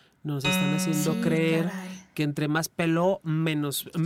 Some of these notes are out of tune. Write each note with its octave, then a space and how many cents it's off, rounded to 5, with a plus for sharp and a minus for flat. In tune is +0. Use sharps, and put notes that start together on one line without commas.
F#3 +0 D#6 +15